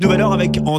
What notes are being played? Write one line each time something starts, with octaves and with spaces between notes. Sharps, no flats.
D2 D3 G3 D4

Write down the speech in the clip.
nouvelle heure avec en